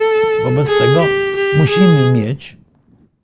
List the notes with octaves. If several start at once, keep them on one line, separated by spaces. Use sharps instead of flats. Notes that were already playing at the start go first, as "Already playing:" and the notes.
Already playing: A4
G#4
G4
G4
G#4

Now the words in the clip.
Wobec tego musimy mieć